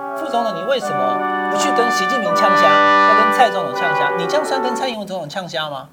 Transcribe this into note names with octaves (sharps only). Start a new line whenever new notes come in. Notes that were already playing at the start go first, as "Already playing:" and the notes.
Already playing: C#4 G4
C#5 E5
G3 D4 F#4 D5 F#5
D5 F#5
D5 F#5
G3 D4 G4 B4 D5
C#4 F#4 G4 B4
G4
A4